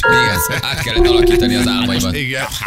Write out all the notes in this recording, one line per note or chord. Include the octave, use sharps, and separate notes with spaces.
A4 B4 C5 A#5 F6 G#6
B5
F4 F#4
B3